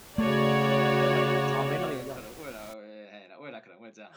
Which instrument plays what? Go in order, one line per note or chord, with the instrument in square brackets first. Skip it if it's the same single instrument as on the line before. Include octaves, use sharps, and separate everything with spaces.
[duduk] C#3 [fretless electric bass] A3 [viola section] F#4 C#5 D5